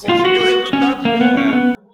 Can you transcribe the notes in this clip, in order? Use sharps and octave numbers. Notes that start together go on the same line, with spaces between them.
F4
F4
F#4
F#4
C#4
A#3
B3
C#4
B3